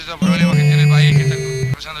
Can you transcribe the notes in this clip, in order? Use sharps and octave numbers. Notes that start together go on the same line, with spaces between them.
F#3
F3
F3
D3
C#3
C3